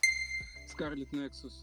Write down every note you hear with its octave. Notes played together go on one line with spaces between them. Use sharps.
C7